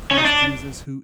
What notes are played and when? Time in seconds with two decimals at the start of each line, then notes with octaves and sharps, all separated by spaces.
0.11 C#4
0.18 D#4
0.25 D4